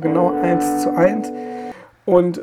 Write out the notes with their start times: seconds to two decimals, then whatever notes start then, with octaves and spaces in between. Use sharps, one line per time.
0.02 D3 B3 F#5